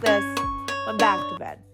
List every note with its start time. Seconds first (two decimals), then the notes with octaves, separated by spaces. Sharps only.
0.06 C#4 C#5
0.37 C#6
0.68 C#5
0.99 D4 C#5